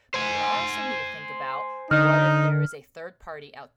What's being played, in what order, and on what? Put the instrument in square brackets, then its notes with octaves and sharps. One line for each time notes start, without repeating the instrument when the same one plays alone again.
[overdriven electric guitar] C5 G#5
[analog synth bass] D3 [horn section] D#4 [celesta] F6